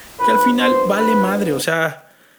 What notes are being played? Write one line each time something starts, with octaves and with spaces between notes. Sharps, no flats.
G2 F3 B3 B4
C5
B4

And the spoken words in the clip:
Que al final vale madre, o sea,